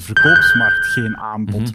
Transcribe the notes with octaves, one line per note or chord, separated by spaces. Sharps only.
G6
F#6
G6